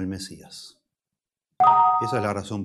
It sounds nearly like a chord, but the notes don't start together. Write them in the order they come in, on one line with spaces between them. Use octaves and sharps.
F#5 D#6 A#5